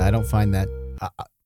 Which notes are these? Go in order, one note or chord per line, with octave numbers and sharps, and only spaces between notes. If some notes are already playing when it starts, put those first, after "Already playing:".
Already playing: C2 A#4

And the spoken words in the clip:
I don't find that. I, I-